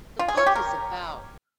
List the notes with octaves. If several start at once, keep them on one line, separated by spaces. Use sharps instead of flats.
F4
G#4
C#5
G4
A#4